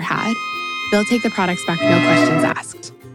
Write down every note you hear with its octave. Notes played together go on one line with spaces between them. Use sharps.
C6 D#6
B2 D4 E5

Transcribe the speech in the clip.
had, They'll take the products back, no questions asked.